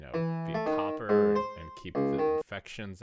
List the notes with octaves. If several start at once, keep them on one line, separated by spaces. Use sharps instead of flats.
E3
A3
D#3
G#2
C5
C#2
D#3